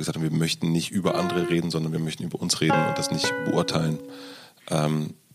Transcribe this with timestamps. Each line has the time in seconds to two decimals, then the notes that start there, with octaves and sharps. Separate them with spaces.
1.06 F4
2.69 C#4 C5
3.24 B4